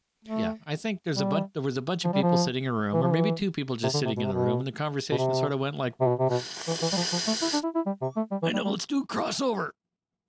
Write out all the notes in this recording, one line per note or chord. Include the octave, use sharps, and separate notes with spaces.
A3
G3
F3
G3
F3
E3
F3
E3
C3
D3
C3
B2
C3
B2
B2
C3
C3
B2
C3
B2
E3
E3
G3
F3
F3
A3
E4
D4
E4
E4
G3
C3
A3
G3
E3
G3
G3